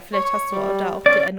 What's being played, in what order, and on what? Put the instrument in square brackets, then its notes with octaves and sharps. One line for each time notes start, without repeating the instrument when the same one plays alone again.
[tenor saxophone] C#5
G3
[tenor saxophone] C#4 [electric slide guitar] D5